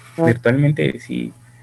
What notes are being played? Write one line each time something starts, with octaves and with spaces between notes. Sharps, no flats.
E3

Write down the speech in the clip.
virtualmente sí